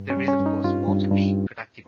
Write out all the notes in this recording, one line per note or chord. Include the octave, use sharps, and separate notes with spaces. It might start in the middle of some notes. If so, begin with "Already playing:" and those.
Already playing: G2
C#4
G3
C#4
G2
D#4
G2 F4
G2
G2